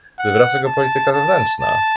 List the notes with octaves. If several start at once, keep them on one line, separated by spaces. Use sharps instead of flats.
F#5
A5
A5
A5